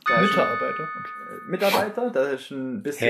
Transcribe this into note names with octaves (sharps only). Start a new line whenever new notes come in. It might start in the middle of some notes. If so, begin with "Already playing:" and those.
D#6 F#6 A6 C#7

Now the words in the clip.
Da Mitarbeiter. Okay. ein, äh, Mitarbeiter, da ist ein bisschen...